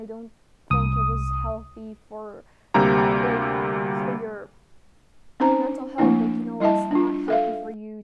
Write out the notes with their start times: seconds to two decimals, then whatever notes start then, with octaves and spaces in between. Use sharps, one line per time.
0.70 C2 D#6
2.74 D2 C3 G3 A#3 G4 A#5
5.40 C4 C#4 D#4 C5 A#5
5.98 F3 A3 A#3 C4 D4 E4
6.60 G3 E4 D#5 E5 A5
6.91 D4 F4
7.28 A4 E5 F5